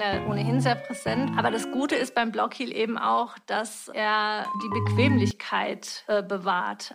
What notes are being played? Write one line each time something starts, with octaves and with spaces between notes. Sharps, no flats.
E2 B2 F4 G#4 D5 G#5
C#3 B3 C4 E4
C#5 D5
A2 E3 F#5 A5 A#5
C#4 F4 F#5
F#4 G4 B4 C5 D5
C6
D4
G#2
G#3
B3
A#6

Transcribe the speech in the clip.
ja ohnehin sehr präsent. Aber das Gute ist beim Blockheel eben auch, dass er die Bequemlichkeit äh, bewahrt.